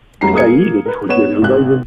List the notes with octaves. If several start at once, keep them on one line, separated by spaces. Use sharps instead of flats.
F1 F#3 G3 C#4 A#5 C7
A#3 G#4 D#6 G#6 C#7
A#4 B4
B3 C#5 E7
G#1 C3 F#6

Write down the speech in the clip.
está ahí, lo dijo el día de hoy Biden,